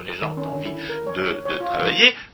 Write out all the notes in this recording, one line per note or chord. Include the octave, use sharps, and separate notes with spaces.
D#3
C#4
D3
E4
A#4
C#5
C#5
C#5
F4
F3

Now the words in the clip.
les gens ont envie de, travailler,